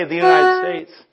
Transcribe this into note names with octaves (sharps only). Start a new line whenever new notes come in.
F#4